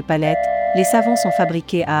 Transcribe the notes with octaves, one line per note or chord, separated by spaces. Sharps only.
D5 E5 F5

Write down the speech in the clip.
palettes, les savons sont fabriqués à